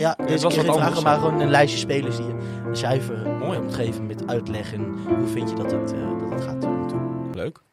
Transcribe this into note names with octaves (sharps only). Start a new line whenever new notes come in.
D3 C4
A3 D4
D3 D4
A3 A4
G4
F4
A#2 E4
G3
A#2
G3
A#2
G3
A#2 D4
G3 C4
A2
E3 G3
A2
E3 G3
F4
A2 E4
F3 A3
C4
A2 D4
F3 A3
C3 C4
F3 A3 D4
C3 E4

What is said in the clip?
ja deze het keer was wat anders. maar gewoon een lijstje spelers die je een cijfer Mooi. eh, moet geven met uitleggen. Hoe vind je dat het, eh, dat het gaat tot nu toe? Leuk.